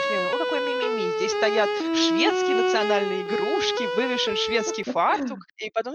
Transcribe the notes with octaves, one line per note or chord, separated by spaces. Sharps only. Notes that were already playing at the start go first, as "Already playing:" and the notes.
Already playing: C#5
B4
A4
G#4
E4
F#4
G#4
G#4
B4
A4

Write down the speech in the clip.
все время, о, какой мимими, здесь стоят шведские национальные игрушки, вывешен шведский фартук, и потом,